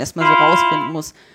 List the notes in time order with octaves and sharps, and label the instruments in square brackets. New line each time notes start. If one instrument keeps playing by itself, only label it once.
[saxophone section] E4 F4